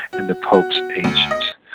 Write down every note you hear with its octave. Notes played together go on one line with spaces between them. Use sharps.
F#4
F#4
F#4
D2
D#5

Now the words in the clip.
and the Pope's agent